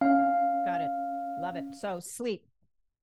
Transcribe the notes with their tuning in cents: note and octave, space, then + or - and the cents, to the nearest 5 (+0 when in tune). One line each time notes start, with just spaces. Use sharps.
C#4 +0 F5 +0